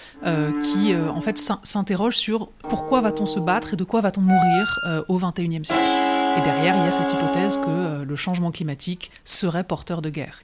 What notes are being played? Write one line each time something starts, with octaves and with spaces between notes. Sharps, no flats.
D3
D#3
F#5
F6
G#3 C4 C#4 E4 F#5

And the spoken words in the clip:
euh, qui euh, en fait s'interroge sur pourquoi va-t-on se battre et de quoi va-t-on mourir au XXIe siècle. Et derrière, il y a cette hypothèse que le changement climatique serait porteur de guerre,